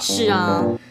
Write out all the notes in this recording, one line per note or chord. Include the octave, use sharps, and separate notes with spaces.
G2
G#2
G2
A#2